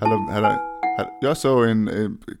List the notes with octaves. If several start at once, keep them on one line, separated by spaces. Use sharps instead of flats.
E4 A5
B4 G#5
E4 F#5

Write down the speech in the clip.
Hallo, hallo, hallo, ja, so in, in